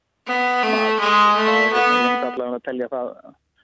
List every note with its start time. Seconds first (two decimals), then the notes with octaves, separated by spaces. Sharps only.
0.26 B3
0.62 A3
0.99 G#3
1.36 A3
1.72 B3